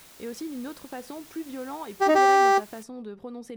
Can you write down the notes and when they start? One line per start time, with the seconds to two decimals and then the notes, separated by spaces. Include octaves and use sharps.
2.01 G4
2.08 D#4
2.15 G4